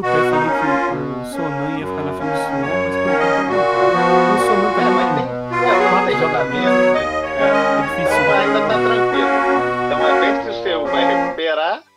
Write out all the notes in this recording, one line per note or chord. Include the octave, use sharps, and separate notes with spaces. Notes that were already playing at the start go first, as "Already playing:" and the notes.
B2 F#4
D#4
A#3 C#4
D#4
F4
B2
A#3 C#4
F#2
D#3 A#3 C#4
F#2 C#5
C#5
D#3 A#3 C#4
D#5
A#2 F#4
F3 B3
A#2
F3 B3
B2
F4
F#3 B3
F#4
G#4
B2 G#4
B4
F#3 B3
C#5
D#2 D#5
C#5
D#3 G#3 C#4
D#5
D#2 C#5
B4
D#3 G#3 C#4
G#4
B2 F#4
A#3 C#4
B2
A#3 C#4
A#2
F3 A#3 C#4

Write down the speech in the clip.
o pé, falei que o, o Sonan ia ficar na frente do Suon, mas por enquanto é o contrário. Mas o Sonan também é, mas tem, tem, é, Sonan tem jogamentos, é, né? É. é difícil. Então ainda tá tranquilo. Então é ver se o seu vai recuperar.